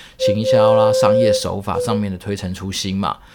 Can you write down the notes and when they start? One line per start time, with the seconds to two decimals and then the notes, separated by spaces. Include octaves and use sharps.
0.20 C5
0.43 C5
1.75 B4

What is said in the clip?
行销啦、商业手法上面的推陈出新嘛。